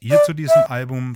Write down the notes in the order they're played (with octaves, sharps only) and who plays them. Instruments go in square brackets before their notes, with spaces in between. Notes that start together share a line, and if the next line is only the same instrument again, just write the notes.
[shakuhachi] D5
E5